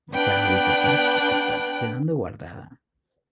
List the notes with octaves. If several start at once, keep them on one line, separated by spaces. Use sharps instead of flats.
B3 D4 G5 F#6 D7